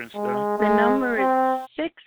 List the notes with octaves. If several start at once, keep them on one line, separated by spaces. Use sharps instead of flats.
G#3
G#3
C4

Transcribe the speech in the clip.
and stuff? The number is six